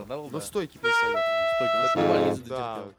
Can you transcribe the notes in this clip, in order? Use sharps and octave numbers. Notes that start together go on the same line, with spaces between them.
A#4
E5
F2 G#2